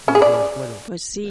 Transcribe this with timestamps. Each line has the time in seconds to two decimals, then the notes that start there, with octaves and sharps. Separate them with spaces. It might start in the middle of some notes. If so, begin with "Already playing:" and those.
0.08 C#4
0.15 G#4
0.22 D5